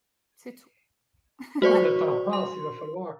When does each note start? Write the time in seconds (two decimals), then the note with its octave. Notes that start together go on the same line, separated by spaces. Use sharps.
1.62 F#4 C5 D5 C#6
2.33 C6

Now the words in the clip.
c'est tout. Bon, le temps passe, il va falloir